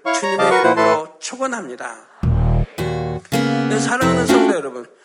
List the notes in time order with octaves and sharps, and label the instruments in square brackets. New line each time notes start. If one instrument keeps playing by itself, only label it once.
[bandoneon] E4 C#5 F5 C#6
C#5 A#5
C#3 F3 D#5 F5 A5 D6
F#4 A#4 B4 C#6
A#2 A#3 E4 B4 C5 F#5
A2 A3 A4 B4 A5 C6
[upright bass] D#1
[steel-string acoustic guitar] D#2 A#2 F#4
C#3 A#3 B3
F2 C3 E4 B4 C#5 A#5
A3 C#4 D4 F4 F#4 G5